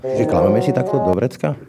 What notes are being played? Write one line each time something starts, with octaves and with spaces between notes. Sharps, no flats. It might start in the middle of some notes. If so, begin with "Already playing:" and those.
C3
D#3
F3
F#3
G#3